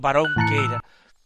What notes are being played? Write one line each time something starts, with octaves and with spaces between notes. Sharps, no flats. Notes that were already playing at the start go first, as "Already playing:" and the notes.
F#6
A2 E3 A5 A#5 F#6 C#7
E6